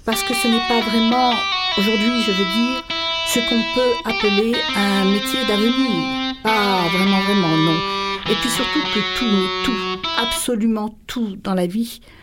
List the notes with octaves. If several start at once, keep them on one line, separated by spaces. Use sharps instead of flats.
G4
G4
F#4
E4
E4
G4
F#4
E4
E4
G4
A4
G4
D#4
C4
B3
G3
G3
E3
F#3
F#3
E4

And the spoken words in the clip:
parce que ce n'est pas vraiment, aujourd'hui je veux dire, ce qu'on peut appeler un métier d'avenir. Pas vraiment, vraiment, non. Et puis surtout que tout, mais tout, absolument tout dans la vie,